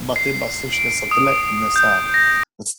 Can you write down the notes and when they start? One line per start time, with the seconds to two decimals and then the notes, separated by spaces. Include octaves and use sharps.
0.16 C7
0.73 D7
1.11 D#6
1.41 D7
1.76 G6
2.14 A#6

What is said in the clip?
bater bastante nessa nessa nessa